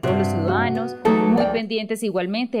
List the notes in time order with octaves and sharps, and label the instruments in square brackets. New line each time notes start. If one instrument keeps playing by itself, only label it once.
[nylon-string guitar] G2 C3 [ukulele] F#4
[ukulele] F#4
[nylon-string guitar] B3
[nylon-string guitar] E3 F#3 A3 [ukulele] D#4 A4
[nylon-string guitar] E2 [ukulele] D5 G5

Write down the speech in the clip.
todos los ciudadanos, muy pendientes igualmente.